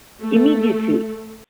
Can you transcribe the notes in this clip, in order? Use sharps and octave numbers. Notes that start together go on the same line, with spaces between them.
A3 A4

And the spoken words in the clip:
immediately